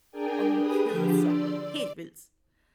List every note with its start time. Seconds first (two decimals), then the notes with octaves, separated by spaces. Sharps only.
0.11 D4 G#4 A#4 D5 G5 G#5
0.55 G4 G#4 B4 B5 D#6
0.89 D3 F3 D4 G4 D6
1.22 D5 C6 E6
1.59 D5